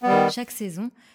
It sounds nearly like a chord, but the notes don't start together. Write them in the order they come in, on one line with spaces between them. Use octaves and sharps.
B3 G3 D#3